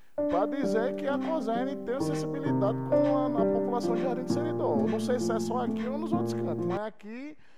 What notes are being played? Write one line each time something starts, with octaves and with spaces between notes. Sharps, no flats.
D4
G3
C4
G3
D#3
C3
D4
G3
F3
A#2
A3
F3
A3
A#2
F3